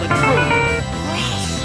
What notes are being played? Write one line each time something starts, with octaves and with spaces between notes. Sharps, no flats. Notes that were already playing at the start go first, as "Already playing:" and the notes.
D3 F4
A4
D3
B4
C#3 A#4